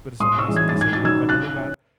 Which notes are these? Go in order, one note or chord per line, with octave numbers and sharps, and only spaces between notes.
A2 C6 D#6
C#6 E6
E3 G#3 C#4
G#6
A6
G#2
G#6
A6
D#3 F#3 C#4 E6 G#6
C#3 F#6 A6
C#4